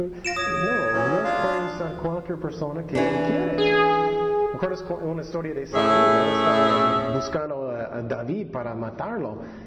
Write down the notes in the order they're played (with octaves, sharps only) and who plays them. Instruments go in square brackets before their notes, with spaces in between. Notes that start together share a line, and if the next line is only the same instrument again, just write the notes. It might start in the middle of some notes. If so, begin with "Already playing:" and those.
[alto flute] F4 [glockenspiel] A#6 D7 E7
[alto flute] C#5 [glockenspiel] D#6
[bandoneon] E3 F#3 C#4
D4 F4 F5
[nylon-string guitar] E3 C#4 D4
[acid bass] G#4
[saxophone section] A2 C#4 G#4 E5